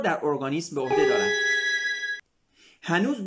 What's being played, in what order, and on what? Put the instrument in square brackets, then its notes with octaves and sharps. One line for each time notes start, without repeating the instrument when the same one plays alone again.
[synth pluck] G4 G#4 [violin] G#6 B6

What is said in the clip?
در ارگانیسم به عهده دارد. هنوز